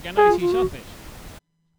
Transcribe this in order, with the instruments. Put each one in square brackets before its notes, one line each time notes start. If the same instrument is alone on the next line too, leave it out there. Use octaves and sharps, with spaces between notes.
[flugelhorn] G#4
[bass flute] F4
F4
F#4